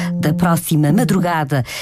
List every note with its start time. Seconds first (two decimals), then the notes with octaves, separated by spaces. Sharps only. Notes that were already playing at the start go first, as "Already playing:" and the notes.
Already playing: F3
0.90 F3
1.01 D#3
1.19 F3